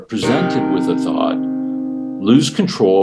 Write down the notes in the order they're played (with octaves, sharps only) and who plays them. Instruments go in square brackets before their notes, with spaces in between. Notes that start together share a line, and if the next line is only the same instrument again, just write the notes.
[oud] C3 D#3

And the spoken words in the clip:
presented with a thought, lose control